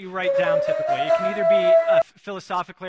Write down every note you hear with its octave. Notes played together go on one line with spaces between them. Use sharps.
C#5
C#5
D5
D#5
F5
E5